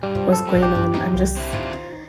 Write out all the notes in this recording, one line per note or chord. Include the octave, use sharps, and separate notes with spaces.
G2 G3
A4
G3 D4
G4
E2
D3 C4 E4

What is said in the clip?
what's going on? I'm just